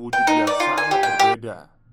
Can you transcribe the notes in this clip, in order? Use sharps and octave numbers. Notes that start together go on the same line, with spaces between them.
G5
D#4
D5
F4
G#5
G4
G5
G4